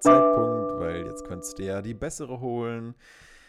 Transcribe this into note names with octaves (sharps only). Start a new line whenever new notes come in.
D4 B4 E5 D6